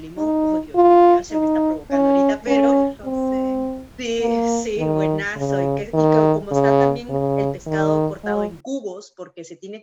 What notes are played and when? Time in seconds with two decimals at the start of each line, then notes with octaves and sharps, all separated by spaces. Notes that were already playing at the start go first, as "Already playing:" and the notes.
0.17 D#4
0.75 F4
1.32 D#4
1.91 C#4
2.48 C#4
3.05 C4
4.21 A#3
4.78 D#3
5.36 C#3
5.94 D#3
6.51 C#3
7.09 C#3
7.66 D#3
8.24 G#3